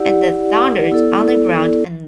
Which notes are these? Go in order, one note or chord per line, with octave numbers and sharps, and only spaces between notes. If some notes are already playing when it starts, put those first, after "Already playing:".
Already playing: E4 G4 D5 F#5
B3 E4 A4 D5